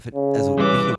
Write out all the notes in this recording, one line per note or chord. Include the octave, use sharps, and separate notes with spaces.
C#3
E3 G3 C#4 D6